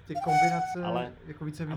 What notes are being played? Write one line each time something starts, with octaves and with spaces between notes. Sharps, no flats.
F5
G5
F#5